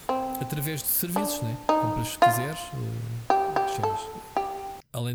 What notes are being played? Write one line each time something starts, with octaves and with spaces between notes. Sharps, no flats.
C4
D4
D#4
F4
G4
G4
A4
G4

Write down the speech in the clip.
através de serviços, não é? Compras se quiseres, uh, cenas. Além